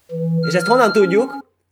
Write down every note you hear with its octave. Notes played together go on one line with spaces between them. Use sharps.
E3
F6
C#4